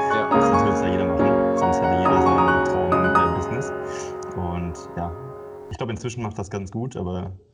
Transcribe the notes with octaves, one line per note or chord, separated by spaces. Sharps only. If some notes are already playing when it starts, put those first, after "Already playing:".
Already playing: F#2 C#3 G#3 G#5 C#6
C#6 F#6
C#2 C#3 A#3 C#4 A#5 D#6
D#6
G#5 C#6
F#2 C#3 A#3 C#4
C#6
F#5 A#5
F#5 A#5
D#2 C#3 F#3 C#4 A#5 D#6
F#5 A#5
G#5 C#6
A#5 D#6
C#6 F#6
F#2 C#3 G#3 D#6
F#6
A#5 D#6